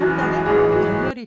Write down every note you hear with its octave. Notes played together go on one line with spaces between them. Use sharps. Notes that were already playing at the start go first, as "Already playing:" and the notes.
Already playing: F#1 F#2 E3 F#3 F#4
G#3 G#4
A1 G#2 E3 G#3 G#4
F#3 F#4